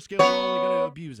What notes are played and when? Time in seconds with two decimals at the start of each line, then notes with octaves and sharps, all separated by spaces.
0.19 B3 C#5